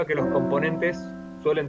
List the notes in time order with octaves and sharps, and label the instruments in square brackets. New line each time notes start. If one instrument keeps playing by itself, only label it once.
[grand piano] F#3 C4 E4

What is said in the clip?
a que los componentes suelen